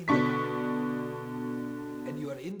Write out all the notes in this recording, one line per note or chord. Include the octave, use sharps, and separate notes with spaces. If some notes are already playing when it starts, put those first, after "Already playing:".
B2 D3 D4 C#6 B6